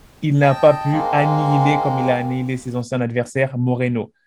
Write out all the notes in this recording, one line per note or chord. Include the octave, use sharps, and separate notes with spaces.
D#5 G5 A5
G#3 A#3 C4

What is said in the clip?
il n'a pas pu annihiler comme il a annihilé ses anciens adversaires, Moreno.